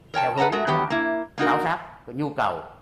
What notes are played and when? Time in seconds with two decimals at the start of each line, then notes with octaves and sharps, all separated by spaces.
0.14 A#4 C#5 G5 A5
0.37 B4 F#5 G5 A5 A#5
0.52 G#3 A3 F#4 A#4
0.67 D#3 E3 F#3 B3 G4
0.90 A#3 E4
1.38 A#3 D#4 F#4 A#4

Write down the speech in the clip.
theo hướng là khảo sát cái nhu cầu